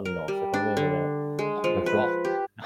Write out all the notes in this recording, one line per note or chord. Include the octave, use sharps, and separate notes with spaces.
A#4
G3
D4
D3
G#3
F3
B4
G4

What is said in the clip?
no, secondo me non è... Oh, non no.